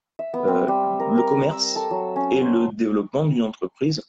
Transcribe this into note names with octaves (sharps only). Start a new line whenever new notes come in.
E5
B3
C4
G3
A#4
A#4
E6
A4
F#3
C#4
C5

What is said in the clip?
euh, le commerce et le développement d'une entreprise.